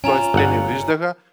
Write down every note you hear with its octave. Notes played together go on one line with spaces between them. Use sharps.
C#4 F4 G#5 A#5 F7
G1 F#5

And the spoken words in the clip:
Тоест, те не виждаха,